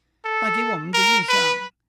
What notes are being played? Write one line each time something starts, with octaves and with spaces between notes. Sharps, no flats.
A4
A#4
B4